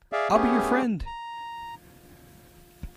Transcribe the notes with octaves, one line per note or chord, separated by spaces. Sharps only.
G#4 D5 E5 F5
A3 B3 C#4 G4 G#4
A#5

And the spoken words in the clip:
I'll be your friend.